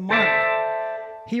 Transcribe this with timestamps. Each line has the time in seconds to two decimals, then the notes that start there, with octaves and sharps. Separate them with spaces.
0.10 A4 C5 D5 E5 F#5 A5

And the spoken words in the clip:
mark. He